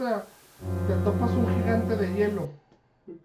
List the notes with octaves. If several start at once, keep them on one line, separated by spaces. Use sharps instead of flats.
F#2 F3